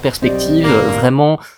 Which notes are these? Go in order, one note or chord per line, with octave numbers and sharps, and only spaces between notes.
B1 C4 G4 C5 D5 D#5
G1 A#2 A#3